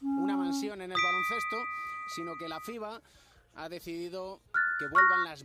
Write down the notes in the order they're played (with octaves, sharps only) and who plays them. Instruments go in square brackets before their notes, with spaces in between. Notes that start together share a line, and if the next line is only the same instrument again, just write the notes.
[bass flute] C#4
[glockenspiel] D#6 B6 D7
[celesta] F6 F#6 A6
C#6 F6 F#6 A#6